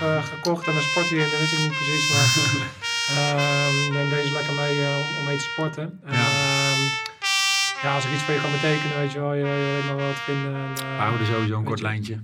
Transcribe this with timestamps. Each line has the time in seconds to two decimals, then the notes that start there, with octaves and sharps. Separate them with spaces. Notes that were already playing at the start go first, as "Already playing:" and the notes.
Already playing: A#4
0.63 C5
1.18 A#4
1.73 C5
2.83 A#4
3.38 C5
3.93 A#4
6.13 A4
7.23 G4
7.78 C4
9.43 A#3
9.98 A#3
10.53 A#3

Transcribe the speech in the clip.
eh, gekocht. En daar sport je in, dat wist ik niet precies. Maar ehm, neem deze lekker mee eh, om, om mee te sporten. En, ja. ja, als ik iets voor je kan betekenen, weet je wel, je, je weet maar wat vinden. En, eh, We houden sowieso een kort je- lijntje.